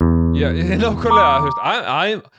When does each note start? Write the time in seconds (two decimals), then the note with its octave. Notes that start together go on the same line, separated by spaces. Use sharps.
0.01 E2
1.10 A#5 D6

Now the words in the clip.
Já, nákvæmlega, I'm, I'm,